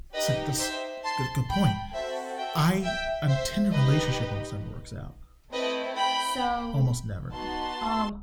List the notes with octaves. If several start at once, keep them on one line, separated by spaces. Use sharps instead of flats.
D#4 G4 B4 D#5
C5 E5
A5 C6
G5 B5
C4 F#4 A4 C5 E5
E5 G5
E5 G5
C5 E5
D#4 G4 B4 D#5
A3 C4 E4 B4 D#5
G5 B5
B3 D#4 F#4 A5 C6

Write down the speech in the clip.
it's like this. A good, good point. I a Tinder relationship almost never works out. so Almost never. um